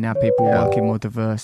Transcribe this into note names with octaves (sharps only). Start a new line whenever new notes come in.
C#5
B4
G5
D5 F#5
G4